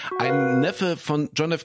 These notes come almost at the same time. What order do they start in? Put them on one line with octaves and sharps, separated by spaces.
F#4 F#5 A#4 F5 B4